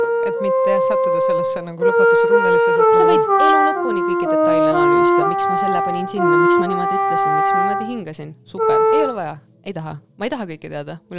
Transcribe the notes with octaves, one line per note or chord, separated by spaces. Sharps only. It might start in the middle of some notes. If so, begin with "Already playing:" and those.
Already playing: A#4
C5
A#4
A#4
A4
G4
F4
D#4
F4
G4
F4
G4
A4